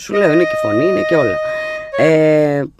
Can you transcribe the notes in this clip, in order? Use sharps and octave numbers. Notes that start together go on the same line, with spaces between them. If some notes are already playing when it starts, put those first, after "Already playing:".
D#5
C#5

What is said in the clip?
Σου λέω, είναι και η φωνή, είναι και όλα. Ε,